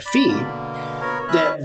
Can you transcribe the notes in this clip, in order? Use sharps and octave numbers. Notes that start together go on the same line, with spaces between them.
D5 B5
B2 D3 A#3
B3 F#4 A#4 C#5
C#4 B4 E5 F#6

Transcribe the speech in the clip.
fee, that